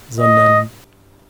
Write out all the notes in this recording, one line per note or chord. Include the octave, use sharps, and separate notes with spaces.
D#5